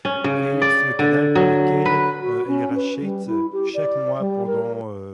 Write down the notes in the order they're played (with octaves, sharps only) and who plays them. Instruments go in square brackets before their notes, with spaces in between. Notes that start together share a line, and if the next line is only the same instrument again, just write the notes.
[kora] C#4
C#3
D5
D3
F#3
B4
[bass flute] F#4
C#4
B4
G3
E4
G4
D5
G3
A#4